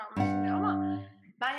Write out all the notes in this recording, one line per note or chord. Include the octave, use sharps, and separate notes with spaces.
G2 F#5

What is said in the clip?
anlaşılmıyor ama ben